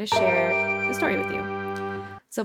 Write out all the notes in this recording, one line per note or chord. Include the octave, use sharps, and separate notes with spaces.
G2 G4 A#4 E5 A5 A#5 D7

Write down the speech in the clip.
to share the story with you. So